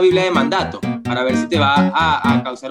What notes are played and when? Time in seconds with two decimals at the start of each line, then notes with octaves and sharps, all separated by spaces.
0.11 E3
0.34 A#3 E4 A#4
0.59 E2
0.83 B2 A#3
1.05 B2
1.29 A#3 D#4
1.53 G#2
1.76 F#3 C#4
2.00 E2
2.24 B2 A#3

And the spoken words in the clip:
Biblia de mandato para ver si te va a, a causar